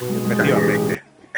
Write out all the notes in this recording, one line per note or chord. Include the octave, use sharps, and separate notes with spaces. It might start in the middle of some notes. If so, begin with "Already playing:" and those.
Already playing: B2
G#3
G#3
A1
A1